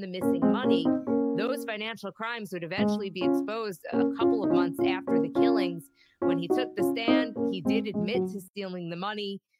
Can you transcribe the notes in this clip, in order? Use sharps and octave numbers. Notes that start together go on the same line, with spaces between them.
A#3 C#4
G#3 C4
A#3 C#4
C4 D#4
A#3 C#4
G#3
C#4 F4
A#3 C#4
C#4 F4
D#4
C#4 F4
C#4 F4
A#3 C#4
C#4 F4
C#4 F4
D#4 F#4
C#4 F4
C4 D#4
A#3 C#4
G#3 C4
G#3
F#3